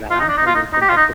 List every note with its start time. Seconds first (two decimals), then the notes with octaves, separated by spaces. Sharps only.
0.11 F4
0.20 D#4
0.29 D4
0.37 D#4
0.46 F4
0.55 D#4
0.73 D#4
0.81 G4
0.89 F4
0.97 D#4